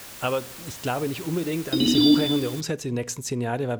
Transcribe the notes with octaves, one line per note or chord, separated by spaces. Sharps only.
D#4
B3
D#4
D4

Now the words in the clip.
aber ich glaube nicht unbedingt an diese Hochrechnung der Umsätze die nächsten zehn Jahre, weil